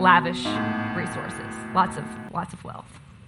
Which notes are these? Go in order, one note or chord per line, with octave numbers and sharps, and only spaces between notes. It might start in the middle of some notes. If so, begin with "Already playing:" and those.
Already playing: B2
G#2
A2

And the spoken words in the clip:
lavish resources, lots of, lots of wealth.